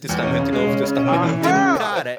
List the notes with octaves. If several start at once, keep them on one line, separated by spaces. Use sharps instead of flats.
E2
C#4
C#3
G#3
C#4
C#3
C#4
E3
E3
C#3
C#3